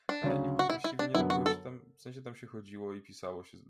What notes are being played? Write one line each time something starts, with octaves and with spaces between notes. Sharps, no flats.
D4
D2 C#3 F#3 C#4
F#4
E4
E4
D4
F#2 D3 F#3 B3 E4
F#4
A4